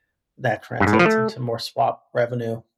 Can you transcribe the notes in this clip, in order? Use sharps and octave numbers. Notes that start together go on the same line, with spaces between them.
G2
G#2
A2
F3
A3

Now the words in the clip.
that translates into more swap revenue?